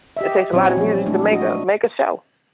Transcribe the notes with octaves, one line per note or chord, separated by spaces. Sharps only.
G4 D#5 E5
A#2 F#3 C4 C#4 E4 C#5
F3 G3
F#3 G#3 A3 D4 E4
F#4 D#5